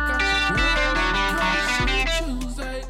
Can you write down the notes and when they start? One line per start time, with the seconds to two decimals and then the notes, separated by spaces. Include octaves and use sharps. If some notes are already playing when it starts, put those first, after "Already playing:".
Already playing: D4
0.21 G4
0.58 E4
0.76 C4
0.96 F#3
1.14 G3
1.42 F#3
1.50 G3
1.69 B3
1.88 C4
2.07 E4